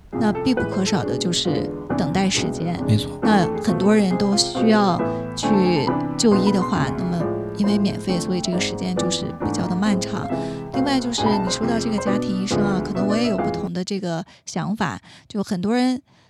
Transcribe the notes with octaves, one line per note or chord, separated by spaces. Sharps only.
C2 C3 F3 G#4
A4
A2 E3 G#3 B4
C5
A4
B2 G#3 D4 G#4
E2 D3 G#3 B3 D4 F4
E2 C3 E3 B3 D4
C2 B2 G#3 D4
E2 C3 G#3 D4
F2 E3 A3 D4 A4
A4
G#4
B2 A3 C4 F4
A4
G#4
C3 G#3 C4 G#4
F4
B2 G#3 C4 F4
F5
A2 E3 B3 E5
F2 D3 A3 C4 G#5
A5
G#5
A5
C3 E3 B3 D4 B5
C2 B2 G#3 B3 D4 C6
B5
C6
D2 C3 G#3
A2 F3 G#3 D5
A2 F3 G#3 C5
F2 D3 A3
E5
G#2 G#3 C4 D5
F2 E3 B3 D5
G#2 E3 A3 D4
A2 G#3 C4
F5
C3 E3 G#3 E5
C2 B2 A3 C4 F5
C2 B2 G#3 D4 G#5
B5
A5
C5
F2 C3 G#3
C5
B2 B3 D4 D5
D2 D3 F3 G#3 B3
B2 B3 D4 E5
D5
E5
F2 E3 G#3 F5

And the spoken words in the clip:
那必不可少的就是等待时间。没错，那很多人都需要去就医的话，那么因为免费，所以这个时间就是比较的漫长。另外就是你说到这个家庭医生啊，可能我也有不同的这个想法，就很多人